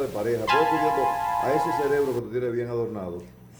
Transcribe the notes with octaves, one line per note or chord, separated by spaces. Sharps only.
F5 G#5 A5 B5 C6